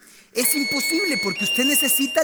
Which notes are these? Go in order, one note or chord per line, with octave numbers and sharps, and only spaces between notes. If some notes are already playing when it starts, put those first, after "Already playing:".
C#7
F7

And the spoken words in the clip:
es imposible porque usted necesita